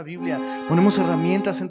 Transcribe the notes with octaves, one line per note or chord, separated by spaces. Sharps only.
C4 G#4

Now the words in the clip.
Biblia, ponemos herramientas en